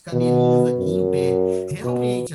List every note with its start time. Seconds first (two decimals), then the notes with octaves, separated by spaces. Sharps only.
0.13 B2
0.78 F#2
1.84 B2